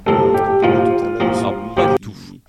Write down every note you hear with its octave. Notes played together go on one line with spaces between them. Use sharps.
C2 C3 F3 A#3 A4
G4
C2 C3 F3 A#3 F4
C2 C3 F3 A#3
C3 F3 A#3 G4